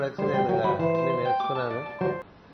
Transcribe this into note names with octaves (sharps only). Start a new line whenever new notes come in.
G3 C5
G3 G5
F#3 G5
F#3 B5
E3 C5
C5
C6
G5
D6
A5
D5
A5
F#3 C5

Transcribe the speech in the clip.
వచ్చి నేను ఇలా నేను నేర్చుకున్నాను.